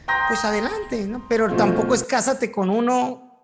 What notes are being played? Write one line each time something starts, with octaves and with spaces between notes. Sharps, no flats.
G5 A#5 C6 D#6 G6 A#6
B2 F3 A3 C4 F4